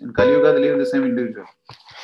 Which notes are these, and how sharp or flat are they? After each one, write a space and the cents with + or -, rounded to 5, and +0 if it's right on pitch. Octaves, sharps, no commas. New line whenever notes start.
B4 +25